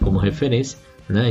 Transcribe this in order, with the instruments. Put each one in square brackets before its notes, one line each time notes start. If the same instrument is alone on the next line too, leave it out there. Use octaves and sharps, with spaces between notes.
[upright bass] D#3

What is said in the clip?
como referência né?